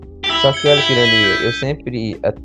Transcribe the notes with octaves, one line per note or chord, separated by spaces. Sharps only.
G4
E4 E6
G#6 C#7 G7
G4
E4 G#6
B6 D#7
G6